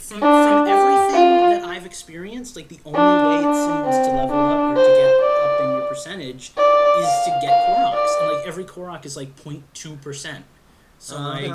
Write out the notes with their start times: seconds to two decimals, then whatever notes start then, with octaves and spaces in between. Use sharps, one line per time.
0.22 D4
0.67 G4
1.13 F4
2.94 D4
3.40 D4
3.85 C4
4.31 D4
4.77 C5
5.21 D5
6.58 D5
7.03 F5
7.48 F5
7.93 D5